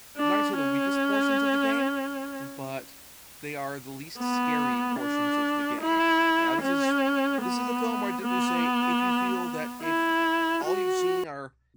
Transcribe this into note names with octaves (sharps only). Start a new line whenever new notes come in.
D4
C#4
B3
D4
E4
C#4
B3
B3
E4
F#4